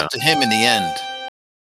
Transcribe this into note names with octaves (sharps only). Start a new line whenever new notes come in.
C4 G4 G5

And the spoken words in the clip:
up to him in the end.